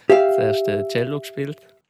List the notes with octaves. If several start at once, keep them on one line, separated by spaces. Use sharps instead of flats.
G4 E5 F5